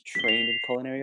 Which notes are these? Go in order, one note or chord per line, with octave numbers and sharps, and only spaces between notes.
B6 C7 F7 G7